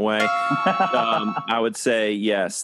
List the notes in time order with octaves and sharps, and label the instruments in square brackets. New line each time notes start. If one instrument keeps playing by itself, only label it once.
[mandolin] F5 [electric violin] C#6 E6